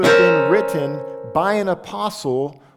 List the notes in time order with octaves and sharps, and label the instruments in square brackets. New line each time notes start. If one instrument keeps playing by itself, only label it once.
[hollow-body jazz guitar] C#4 [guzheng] A4 A#4 C5